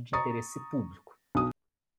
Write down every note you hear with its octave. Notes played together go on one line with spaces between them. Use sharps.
A#5 C#6 D#6 A6
B1 D#6